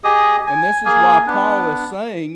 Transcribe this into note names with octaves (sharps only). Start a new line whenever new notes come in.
G4 G#4 D#5 D#6
G#5
A#3 G#4 G#5
B3 D4